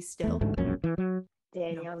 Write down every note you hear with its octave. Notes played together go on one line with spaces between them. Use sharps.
E2 A3
A1 D2 G#2 A3
E1 A#1 F#2 C#4
E3
F#3